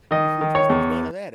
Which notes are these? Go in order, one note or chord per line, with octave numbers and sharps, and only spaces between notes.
D#3 D#5
D#3
C#5
E2